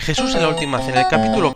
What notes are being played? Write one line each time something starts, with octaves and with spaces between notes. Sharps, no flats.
C4
E3
A#5
C3
F#4
A2
C3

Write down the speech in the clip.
Jesús en la última cena, en el capítulo